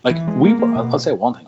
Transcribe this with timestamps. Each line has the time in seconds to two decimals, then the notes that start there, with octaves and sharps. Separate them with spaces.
0.10 E3
0.27 G#3
0.44 A#3
0.59 A#3
0.76 B2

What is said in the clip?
like we were, I'll, I'll say one thing.